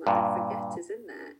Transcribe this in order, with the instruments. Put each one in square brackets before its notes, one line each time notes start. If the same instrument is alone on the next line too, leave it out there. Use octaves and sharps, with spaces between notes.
[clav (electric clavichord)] G2 A#2